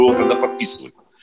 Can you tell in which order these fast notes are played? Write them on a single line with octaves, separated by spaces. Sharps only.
B3 C4 F4 G4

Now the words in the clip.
его тогда подписывать.